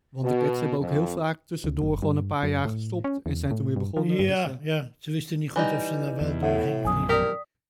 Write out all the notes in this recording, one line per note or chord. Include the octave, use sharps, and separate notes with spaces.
B2
F2
D2
F#1
G2
F#2
A2
C#4
E2
A2
G2
F3
G2
E3 G3 D#4 G#5
E2
A2 A4 E5 F#5
A#1 F#2 B2 G#5 D#6
G4 A#4 D5 D#6 B6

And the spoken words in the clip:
Want de Cats hebben ook heel vaak tussendoor gewoon een paar jaar gestopt en zijn toen weer begonnen. ja, Dus, ja, ze wisten niet goed of ze nou wel doorging of niet.